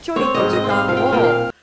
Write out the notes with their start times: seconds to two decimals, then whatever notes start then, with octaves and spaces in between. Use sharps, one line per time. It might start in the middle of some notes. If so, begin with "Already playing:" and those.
0.16 C4 C#5
0.34 D#5
0.40 G#2
0.53 D#5
0.64 C4
0.70 F5
0.88 F3 F5
0.97 G5
1.06 F5
1.12 A#2 G5
1.24 F5